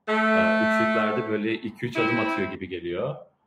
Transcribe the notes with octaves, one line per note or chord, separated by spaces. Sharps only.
A3
C4 E4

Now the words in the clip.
e, üçlüklerde böyle 2-3 adım atıyor gibi geliyor.